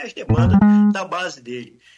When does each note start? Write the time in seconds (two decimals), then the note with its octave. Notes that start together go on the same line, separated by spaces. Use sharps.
0.30 A2
0.38 A#2
0.46 F#2
0.53 G3
0.61 G#3